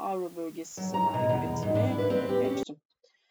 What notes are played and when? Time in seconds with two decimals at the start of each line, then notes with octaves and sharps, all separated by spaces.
0.77 F#3
0.94 A#5
1.14 B2
1.29 E2
1.63 G#2
1.75 D4
1.87 E4
1.98 B4
2.10 C4
2.29 G4
2.45 C#4